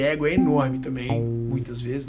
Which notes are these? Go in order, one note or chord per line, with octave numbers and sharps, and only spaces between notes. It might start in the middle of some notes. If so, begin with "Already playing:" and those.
C4
A#2